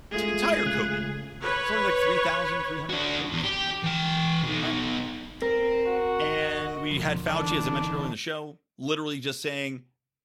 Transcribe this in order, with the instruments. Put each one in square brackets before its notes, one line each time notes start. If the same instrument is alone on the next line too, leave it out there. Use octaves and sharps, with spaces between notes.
[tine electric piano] G#3 A3 F4 [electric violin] G#4
[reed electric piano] C#3 F#6
[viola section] B4 C#5
[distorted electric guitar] D4 F#4
E2
G4
E3 G5
B2 D#4
[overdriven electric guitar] C4 [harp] A#4
[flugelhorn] F#4
[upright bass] G1 D#2 [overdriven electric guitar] D#5
[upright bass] E1 B2 [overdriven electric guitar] D3 F3
[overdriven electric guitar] D3 E3 [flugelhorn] D4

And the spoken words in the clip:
entire COVID, it's only like 3,300 kids. Right. And we had Fauci, as I mentioned earlier in the show, literally just saying